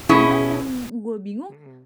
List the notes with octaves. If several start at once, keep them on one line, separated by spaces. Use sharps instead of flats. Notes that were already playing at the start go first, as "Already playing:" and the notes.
B2 C#4 E4 G#4